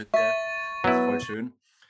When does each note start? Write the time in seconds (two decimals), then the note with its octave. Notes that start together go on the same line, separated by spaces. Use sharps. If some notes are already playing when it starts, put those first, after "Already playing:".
0.14 E5 C#6 A6
0.84 F#3 B3 E4